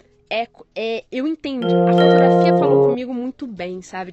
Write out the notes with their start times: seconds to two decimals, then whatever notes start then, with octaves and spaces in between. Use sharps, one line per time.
1.62 F3 A#4
1.98 A#4 D#5
2.60 C#3